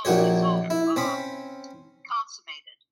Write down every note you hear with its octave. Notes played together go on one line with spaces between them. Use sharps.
A#1 A#2 F#4 G4 C#5
E4
C4 C#4 B5